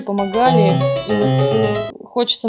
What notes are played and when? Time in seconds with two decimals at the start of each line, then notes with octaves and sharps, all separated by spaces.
0.18 F#5
0.34 C5
0.46 E3
0.68 C3
0.80 C#5
0.96 E4
1.09 G#2
1.21 C3
1.39 C#3
1.51 A2
1.63 G#3
1.75 E5